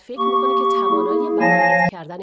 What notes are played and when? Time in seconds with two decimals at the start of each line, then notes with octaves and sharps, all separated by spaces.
0.18 A#3 G4 C#6
0.91 A#3 E4 G#4
1.41 F3 C#5 F5 G#5 A5 A#6